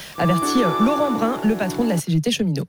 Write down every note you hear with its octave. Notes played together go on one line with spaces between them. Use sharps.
E3 D6
D4 F#4 A4
E3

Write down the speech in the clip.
avertit Laurent Brun, le patron de la CGT cheminot.